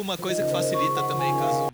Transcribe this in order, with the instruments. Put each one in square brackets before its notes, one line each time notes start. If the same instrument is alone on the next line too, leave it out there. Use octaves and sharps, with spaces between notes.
[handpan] F3
[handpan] D#3 [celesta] D#5
[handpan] C#3
[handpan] C#3 [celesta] C5
[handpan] C#3
[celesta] C#6
F#5
[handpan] F3
[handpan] D#3 [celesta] G#5
[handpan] C#3
[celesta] F5
[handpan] C#3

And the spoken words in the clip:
uma coisa que facilita também, caso